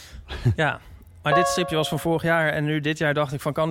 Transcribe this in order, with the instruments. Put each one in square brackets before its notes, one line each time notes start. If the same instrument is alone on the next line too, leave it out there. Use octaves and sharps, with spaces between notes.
[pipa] C#5 [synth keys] F5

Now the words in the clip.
ja, maar dit stripje was van vorig jaar en nu dit jaar dacht ik van kan